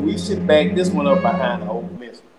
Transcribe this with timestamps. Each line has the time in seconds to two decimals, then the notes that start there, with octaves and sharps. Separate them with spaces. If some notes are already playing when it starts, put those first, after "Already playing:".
Already playing: F#2 F3 G#3
1.09 C#5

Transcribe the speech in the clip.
We should back this one up behind the Ole Miss.